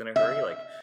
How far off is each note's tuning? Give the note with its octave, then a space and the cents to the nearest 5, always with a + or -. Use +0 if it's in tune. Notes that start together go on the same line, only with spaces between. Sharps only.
E5 -15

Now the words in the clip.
in a hurry? Like,